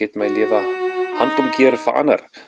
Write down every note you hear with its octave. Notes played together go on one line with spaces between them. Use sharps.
F#4
D#4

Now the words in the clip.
het my lewe handomkeer verander.